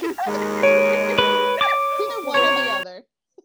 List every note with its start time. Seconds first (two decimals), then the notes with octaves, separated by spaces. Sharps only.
0.27 D#2 G#3
0.63 C#5 D7 D#7
1.18 B4
1.61 D6
2.34 C3 C#5 G#6 F7